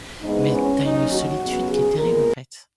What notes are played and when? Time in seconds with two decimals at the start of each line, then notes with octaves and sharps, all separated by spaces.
0.22 G#2 E3 G#3 B3 D#4
0.51 C#4
0.81 D#2 D#3 F#3 C#4 D#4
1.11 F#4
1.40 C#3 F#3 B3
1.69 G#4
1.98 A#2 G#3 B3 A#4